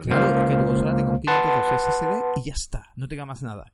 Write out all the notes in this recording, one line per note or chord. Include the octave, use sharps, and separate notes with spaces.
C#2 A#3 C5 F5
B4 F#5 A5 C6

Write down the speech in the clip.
Claro, que tu consola tenga un 512 SSD y ya está, no tenga más nada.